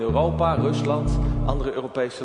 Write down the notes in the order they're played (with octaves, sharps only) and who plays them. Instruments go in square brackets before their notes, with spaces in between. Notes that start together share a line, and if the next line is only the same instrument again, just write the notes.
[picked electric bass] D#2
A#2 D3
[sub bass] G1
D#1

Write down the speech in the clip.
Europa, Rusland, andere Europese